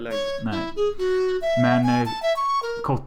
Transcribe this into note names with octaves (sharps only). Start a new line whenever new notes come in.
C#5
E4
G#4
F#4
E5
G#5
A5
E5
C#6
A#4